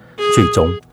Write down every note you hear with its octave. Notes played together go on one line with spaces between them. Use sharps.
G#4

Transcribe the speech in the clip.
最终